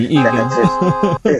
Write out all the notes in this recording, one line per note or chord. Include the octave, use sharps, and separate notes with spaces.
C4 G#4 C5
G#4
G#4 C5
C4
G#4